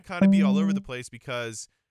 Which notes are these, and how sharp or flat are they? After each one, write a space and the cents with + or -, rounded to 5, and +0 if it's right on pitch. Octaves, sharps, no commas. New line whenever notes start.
G3 +5